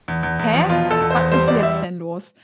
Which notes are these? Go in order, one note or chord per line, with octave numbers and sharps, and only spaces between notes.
E2
E2
E2
F3
B2 F4
E2
A4
E2
C5
E2
G3 C5
E2 D5
G3 E5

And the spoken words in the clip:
hä? Was ist jetzt denn los?